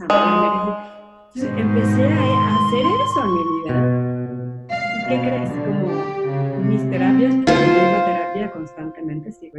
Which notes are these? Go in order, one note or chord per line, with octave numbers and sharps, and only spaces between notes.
G#3
G#2 B2 D#3 C5
C6
C#6
B2
F5
B2
D3
G4
C#3
C3
C4
F4 C5